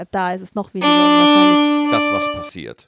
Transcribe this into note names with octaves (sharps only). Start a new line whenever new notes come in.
D4
D5